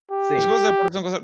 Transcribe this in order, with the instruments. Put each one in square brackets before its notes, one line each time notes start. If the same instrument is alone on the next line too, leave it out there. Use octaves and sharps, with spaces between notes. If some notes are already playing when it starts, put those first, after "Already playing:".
[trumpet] G4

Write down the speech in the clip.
Sí. Los juegos de deporte son cosas.